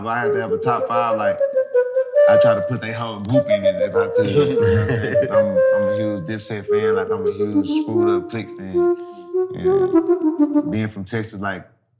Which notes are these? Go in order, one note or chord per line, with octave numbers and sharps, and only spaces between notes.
G#4
G4
A4
A#4
C5
C5
C#5
D5
C#5
C5
B4
C5
D5
D5
D#5
D5
C5
A#4
B4
A4
A#4
D5
C#5
C5
G#4
A4
A#4
A4
G#4
G#4
D4
D4
D#4
F4
F4
F#4
F#4
G4
F#4
E4
F4
D#4
D4
D4